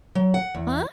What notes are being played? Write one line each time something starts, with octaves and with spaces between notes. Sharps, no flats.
F#3
F#5
E2